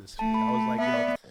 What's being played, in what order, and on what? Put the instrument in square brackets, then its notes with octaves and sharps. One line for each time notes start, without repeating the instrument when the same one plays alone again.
[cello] A3 [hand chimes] A5
[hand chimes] B5
A5
[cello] B3 [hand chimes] E5
[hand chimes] D5